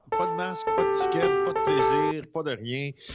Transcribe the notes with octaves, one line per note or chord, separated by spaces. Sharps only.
A4
A4
G4
F#4
G4
A4
G4
A4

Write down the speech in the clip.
pas de masque, pas de ticket, pas de plaisir, pas de rien.